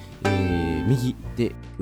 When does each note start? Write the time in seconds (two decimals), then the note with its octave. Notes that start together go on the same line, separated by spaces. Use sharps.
0.25 G3 C4 A4 G5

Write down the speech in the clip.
えー、右で